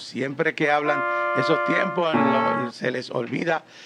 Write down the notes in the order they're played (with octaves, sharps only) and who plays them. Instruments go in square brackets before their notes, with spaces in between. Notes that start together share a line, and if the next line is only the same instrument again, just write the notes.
[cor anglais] F4 [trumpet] D5
[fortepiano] A#2 [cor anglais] C#4 [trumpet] A4